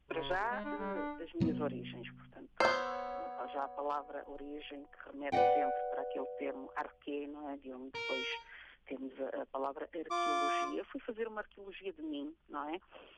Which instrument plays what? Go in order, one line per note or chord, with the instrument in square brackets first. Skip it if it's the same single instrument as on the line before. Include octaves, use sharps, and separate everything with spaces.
[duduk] C#3
C3
G#3
D4
G3
D4
[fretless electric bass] C3 F#3 B3
[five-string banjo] B3 C5 [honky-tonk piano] C#5 E6 G6
[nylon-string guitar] B4 D5 D#5 F#5 G5
[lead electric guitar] A#4
[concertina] F4 D6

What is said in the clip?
Para já, eh, as minhas origens, portanto, já a palavra origem que remete sempre para aquele termo arque, não é? De onde depois temos a, a palavra arqueologia. Fui fazer uma arqueologia de mim, não é?